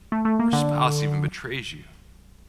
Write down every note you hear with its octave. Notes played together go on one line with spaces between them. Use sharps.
A3
A3
A#3
D3